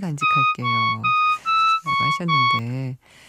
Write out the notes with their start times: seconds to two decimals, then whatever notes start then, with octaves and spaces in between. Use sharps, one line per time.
0.22 D#6
0.63 C#6
1.04 D#6
1.46 E6
1.87 C#6
2.29 C#6